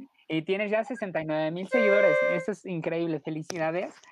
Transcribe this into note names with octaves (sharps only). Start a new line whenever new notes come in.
C5 D5